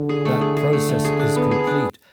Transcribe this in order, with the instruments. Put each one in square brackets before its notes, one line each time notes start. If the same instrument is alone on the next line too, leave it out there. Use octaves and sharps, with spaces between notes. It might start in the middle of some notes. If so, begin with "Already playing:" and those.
Already playing: [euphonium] D3
[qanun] G#4
A3
G#4
G#4
A3
A3
G#4
D4
B3
G#4
D4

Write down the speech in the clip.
that process is complete.